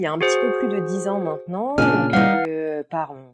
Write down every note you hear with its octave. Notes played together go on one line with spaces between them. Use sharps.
F#4 G#4 C5
A#2 C#3 D4 G#5 F6
G3 D#4 F5 F#5 F6